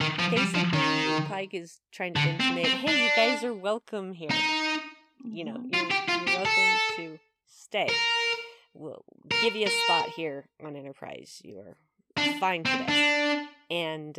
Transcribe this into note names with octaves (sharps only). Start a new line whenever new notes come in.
D#3
F3
G3
F3
D#3
D3
C4
C4
D4
D#4
F4
G4
F4
G4
A4
A#4
A#4
A#4
D4
C4
D4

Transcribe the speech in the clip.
basically pike is trying to intimate hey you guys are welcome here you know Mhm. you're you're welcome to stay we'll give you a spot here on enterprise you're fine cadets and